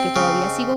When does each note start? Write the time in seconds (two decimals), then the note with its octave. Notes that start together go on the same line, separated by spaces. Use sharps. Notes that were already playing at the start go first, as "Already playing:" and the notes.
Already playing: C4
0.16 C#3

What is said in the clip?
que todavía sigo